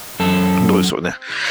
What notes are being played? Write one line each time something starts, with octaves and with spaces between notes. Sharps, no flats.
F#2 A4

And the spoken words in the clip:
どうでしょうね。